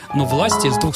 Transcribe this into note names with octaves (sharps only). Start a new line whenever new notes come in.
G#5
F#2
A5
G#3
B5
G#5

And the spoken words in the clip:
Но власти с двух